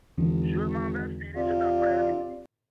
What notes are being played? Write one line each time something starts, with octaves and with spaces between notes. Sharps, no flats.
G#1 E2 D3 E3
C3 F4 D5